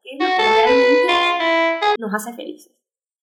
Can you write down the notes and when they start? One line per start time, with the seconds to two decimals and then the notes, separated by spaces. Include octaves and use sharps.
0.20 F#4
0.38 A4
0.66 B4
1.08 F4
1.40 E4
1.82 G#4